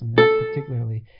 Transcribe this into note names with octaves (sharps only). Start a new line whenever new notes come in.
A4